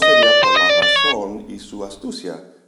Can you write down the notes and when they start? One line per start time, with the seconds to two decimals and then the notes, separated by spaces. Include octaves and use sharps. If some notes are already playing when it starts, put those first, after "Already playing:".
0.02 D#5
0.22 D5
0.43 C5
0.56 D#5
0.69 D5
0.82 D5
0.96 C#5